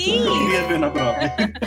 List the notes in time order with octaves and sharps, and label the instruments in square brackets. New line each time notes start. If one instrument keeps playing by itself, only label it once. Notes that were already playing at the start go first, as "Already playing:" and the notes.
[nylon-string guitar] G#3 A#3
[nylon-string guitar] D2 F#4 B4 [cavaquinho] B5 C#6
[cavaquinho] C5 F#5
[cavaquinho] C5 F#5 [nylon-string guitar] D#5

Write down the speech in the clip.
Tudo que eu Sim. queria ver na Broadway.